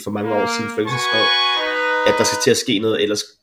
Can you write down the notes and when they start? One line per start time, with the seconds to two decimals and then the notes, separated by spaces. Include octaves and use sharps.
0.24 A#3
0.87 F#4 B4 G#5 C#6
1.57 D#4 B4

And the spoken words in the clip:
for mange år siden Ferguson skrev, at der skal til at ske noget, ellers